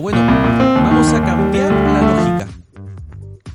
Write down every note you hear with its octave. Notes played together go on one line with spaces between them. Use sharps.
A#2
C2
A#2
C4
D#2
D#3
D#2
D#2
G3
G3
D2
D3
A3
F3